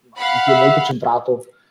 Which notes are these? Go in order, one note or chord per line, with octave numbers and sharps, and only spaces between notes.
F5 F#5 B5
E5